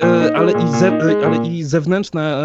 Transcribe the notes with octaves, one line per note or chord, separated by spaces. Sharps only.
A#2
D#4
G#3
A#2
A#2
D#4
G#3
A#2